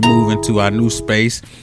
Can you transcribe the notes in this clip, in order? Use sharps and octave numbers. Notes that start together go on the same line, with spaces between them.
G1 E4 G#4 A#5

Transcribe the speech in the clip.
move into our new space.